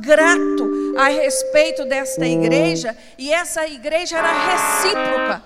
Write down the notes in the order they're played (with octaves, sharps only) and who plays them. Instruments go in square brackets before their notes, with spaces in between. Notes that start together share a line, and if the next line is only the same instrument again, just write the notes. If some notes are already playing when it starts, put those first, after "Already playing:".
[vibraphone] D4 G4 D6
C5
[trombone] E3
[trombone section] C#3 F#3 G#3 A3 D4
C4 D#4